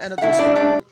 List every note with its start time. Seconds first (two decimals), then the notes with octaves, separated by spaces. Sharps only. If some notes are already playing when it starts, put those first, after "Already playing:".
0.18 F#5
0.22 B2 E4 E5
0.39 D4 D5
0.55 A3 D4 D5